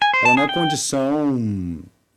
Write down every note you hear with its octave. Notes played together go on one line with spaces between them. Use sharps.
G#5
C5
A5
G#4
G5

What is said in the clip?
ela não é condição